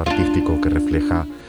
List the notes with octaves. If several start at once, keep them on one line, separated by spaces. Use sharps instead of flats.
D4 F4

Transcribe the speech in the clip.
artístico que refleja